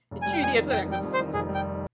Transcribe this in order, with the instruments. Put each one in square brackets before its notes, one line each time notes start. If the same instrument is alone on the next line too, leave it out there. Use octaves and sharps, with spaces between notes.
[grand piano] F1
[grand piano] G3 [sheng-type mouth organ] G#5
[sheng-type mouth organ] G5
[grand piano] F2 [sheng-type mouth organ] G#5
[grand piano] D#3
[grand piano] F1 [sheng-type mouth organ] G5
[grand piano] G3 [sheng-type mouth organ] G5
[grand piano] F2
[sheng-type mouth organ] C5
[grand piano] D#3
[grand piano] F1 [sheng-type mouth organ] G#4
[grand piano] G3
[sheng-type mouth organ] G5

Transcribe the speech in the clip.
剧烈这两个词呢，